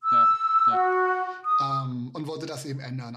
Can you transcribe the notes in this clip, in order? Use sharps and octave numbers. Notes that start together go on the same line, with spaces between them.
E6
F#4
D#6